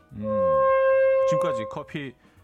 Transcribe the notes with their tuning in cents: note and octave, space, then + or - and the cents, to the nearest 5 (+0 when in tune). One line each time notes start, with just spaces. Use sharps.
C5 +30